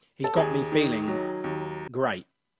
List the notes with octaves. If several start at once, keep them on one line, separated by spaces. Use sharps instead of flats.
A4
D#2 G#4
D#3
F#3
D#2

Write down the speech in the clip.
He got me feeling great,